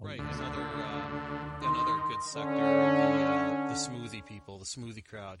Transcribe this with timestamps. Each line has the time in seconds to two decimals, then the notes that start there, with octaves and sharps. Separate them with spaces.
0.19 D2 D3
1.62 D#3 C6
2.35 D3 C#4